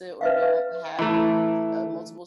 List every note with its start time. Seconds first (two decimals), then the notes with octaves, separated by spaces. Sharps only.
0.21 B4 E5 F5
0.99 E3 A3 A#5 B5